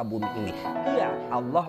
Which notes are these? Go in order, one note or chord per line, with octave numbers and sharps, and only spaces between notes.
E2 F#5 B5
E3 C#4
E2 F#5 B5
E5 A5
E3 C#4 C#5 F#5
F#4
B1 A4
B2 B3